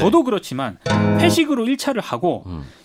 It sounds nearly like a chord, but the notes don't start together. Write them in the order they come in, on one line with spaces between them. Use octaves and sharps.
E3 G#2 E2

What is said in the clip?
저도 그렇지만 회식으로 1차를 하고 음.